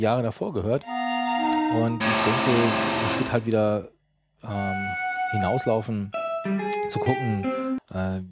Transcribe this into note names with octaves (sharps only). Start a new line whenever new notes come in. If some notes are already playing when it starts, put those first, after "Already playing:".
B3 F5 A#5
D#4
A2 C3
F#5
E5
G3
G#4
G4
C4